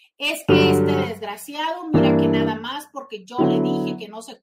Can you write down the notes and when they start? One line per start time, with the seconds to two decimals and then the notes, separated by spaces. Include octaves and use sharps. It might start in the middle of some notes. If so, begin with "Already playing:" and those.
0.49 G2 D3 F#3
1.94 G2 E3 A#3 D4
3.38 D3 F#3 B3 E4